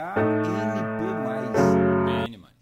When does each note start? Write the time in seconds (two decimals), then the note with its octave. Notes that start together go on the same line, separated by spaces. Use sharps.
0.16 A2 A3 D#4
1.54 F#2 C#3 F#3 A3